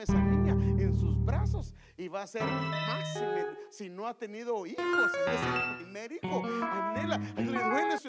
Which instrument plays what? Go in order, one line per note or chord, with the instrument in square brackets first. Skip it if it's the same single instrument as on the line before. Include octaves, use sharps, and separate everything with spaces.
[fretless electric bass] D1 G3
[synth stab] F#2 C3 G3 [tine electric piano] D#3 [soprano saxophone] A3 [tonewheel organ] B5 E6
[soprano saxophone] D#5 [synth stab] A6 B6
[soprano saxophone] F#4 [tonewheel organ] G#4
[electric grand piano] F4
F6
C#5
E2
B2
E7
[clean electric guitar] F#3
A#3
E4
G#2
A#2
F#4
G#4